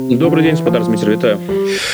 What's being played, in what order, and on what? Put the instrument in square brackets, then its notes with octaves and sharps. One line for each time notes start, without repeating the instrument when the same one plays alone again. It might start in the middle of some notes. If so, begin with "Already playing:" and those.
Already playing: [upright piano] C3
D3
E3
F3
G3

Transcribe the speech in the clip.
добрый день спадар Дмитрий вітаю